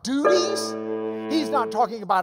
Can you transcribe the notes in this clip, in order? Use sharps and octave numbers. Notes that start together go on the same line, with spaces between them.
A2 A4 D5